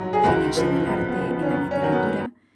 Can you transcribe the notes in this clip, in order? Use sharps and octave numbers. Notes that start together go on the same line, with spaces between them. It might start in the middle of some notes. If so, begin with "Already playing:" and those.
Already playing: G#2 F#3
G#4
C#2 F#4
C#3 F3
C#2 B3
B3
C#3 F3
B3
C#4
F#2 B3
C#4
D#3 F#3
B3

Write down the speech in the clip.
genios en el arte, en la literatura,